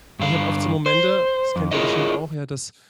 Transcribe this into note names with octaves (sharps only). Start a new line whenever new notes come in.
G2 D3 F5
C5
F2
E4 F4 G#4 A#4 C#5 D#5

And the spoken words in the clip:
aber ich habe oft so Momente, das kennt ihr bestimmt auch, ja, dass,